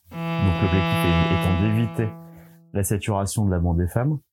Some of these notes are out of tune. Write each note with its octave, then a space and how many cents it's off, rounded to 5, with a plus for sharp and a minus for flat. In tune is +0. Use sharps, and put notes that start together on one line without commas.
E3 +15